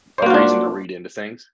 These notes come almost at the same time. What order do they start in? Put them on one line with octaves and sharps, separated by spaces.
C5 A#3 F#4 F4 D4